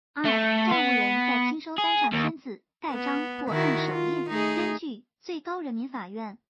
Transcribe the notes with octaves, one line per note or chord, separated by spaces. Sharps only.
A3
B3
G#4
D#2
B3
D#3 E4 F#4
F4
A3 D#4 G#4